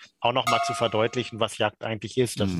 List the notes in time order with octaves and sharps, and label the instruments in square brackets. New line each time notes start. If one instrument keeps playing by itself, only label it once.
[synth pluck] F5 C#6 E6 [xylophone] D#6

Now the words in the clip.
auch nochmal zu verdeutlichen, was Jagd eigentlich ist, dass mhm.